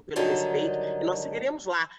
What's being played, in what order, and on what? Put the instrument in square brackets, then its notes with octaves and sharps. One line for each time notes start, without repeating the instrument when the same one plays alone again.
[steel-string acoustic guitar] G2 D3 D#3 F#3 D4 D#4